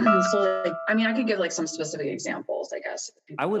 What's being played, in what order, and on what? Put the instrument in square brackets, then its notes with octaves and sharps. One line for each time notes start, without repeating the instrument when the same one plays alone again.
[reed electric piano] E5 D6 E6 F6